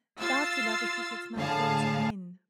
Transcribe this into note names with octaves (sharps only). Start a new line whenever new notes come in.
F4 E6 A6 C7
A2 D3 G#4 F5 A5